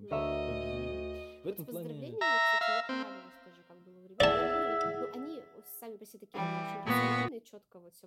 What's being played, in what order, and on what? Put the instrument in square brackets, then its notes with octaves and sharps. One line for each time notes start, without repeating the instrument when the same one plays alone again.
[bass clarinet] D2 [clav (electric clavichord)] D3 [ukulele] A#4 C#5 E5 [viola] D#5
[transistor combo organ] E5 A#5
E5 F5
C4
[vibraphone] E4 G#4 F#5 [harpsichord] D5 A5 [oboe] E5
[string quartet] E3 G3
A#2 A#3 B3 C#6 A#6